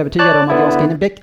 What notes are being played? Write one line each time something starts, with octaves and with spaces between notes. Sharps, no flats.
C#5 D5 A5 F#6
D3 B3 E4